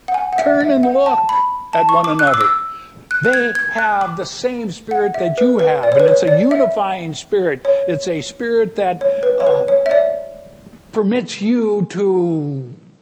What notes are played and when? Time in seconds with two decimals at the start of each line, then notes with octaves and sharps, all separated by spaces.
0.08 F#5
0.14 G#5
0.33 F#5
0.38 E5
0.61 E5
0.83 F#5
1.06 A5
1.29 B5
1.73 A5
1.89 C#6
2.04 D6
2.19 F#6
2.27 E6
2.34 D6
2.41 E6
3.11 F#6
3.25 F#6
3.33 G#6
3.55 G#6
3.79 F#6
4.01 D6
4.91 F#5
5.14 E5
5.38 B4
5.59 B4
5.83 D5
5.92 C#5
6.00 B4
6.08 C#5
6.27 D5
6.51 E5
7.65 C#5
9.01 C#5
9.23 B4
9.40 C#5
9.47 B4
9.68 C#5
9.86 E5
9.91 D5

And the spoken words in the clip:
Turn and look at one another. They have the same spirit that you have, and it's a unifying spirit. It's a spirit that uh, permits you to